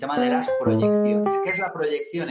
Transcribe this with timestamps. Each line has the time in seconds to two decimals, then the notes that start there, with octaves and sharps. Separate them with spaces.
0.17 B3
0.48 C5
0.66 A2
0.82 G#3
1.26 G4
1.49 C7